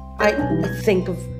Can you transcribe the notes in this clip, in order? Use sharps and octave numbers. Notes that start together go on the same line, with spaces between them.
A4 C#5 G6 A#6
C#4 D4 G#5
E3 G3
G#6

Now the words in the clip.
i i think i've